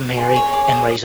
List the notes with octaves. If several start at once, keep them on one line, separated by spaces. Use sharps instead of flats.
G#4 C6
C#5
G#4 D6
C#5 D#6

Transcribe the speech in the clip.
marry and raise